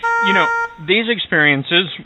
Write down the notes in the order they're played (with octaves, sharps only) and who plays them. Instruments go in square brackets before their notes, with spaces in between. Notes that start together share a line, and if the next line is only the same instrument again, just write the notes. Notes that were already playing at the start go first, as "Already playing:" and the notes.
[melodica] A#4